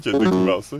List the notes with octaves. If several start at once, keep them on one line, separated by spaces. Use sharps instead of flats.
C#3
A2
F#3
F#2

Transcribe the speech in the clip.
qui a découvert ça,